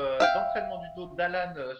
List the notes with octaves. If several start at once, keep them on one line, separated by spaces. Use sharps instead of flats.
E5 F5 G5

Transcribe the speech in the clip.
d'entraînement du dos d'Alan